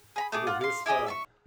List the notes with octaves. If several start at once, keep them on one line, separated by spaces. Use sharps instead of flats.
G#4 A#5 B5
A3 G#4 G#5 D6
F4 F#5
F5 C6
E4 G4 G#4 D#5
E5 A5 C#6